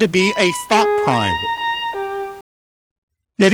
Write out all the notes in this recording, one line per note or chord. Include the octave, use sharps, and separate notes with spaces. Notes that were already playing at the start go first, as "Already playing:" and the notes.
B5
G#4
A#5
A#5
G4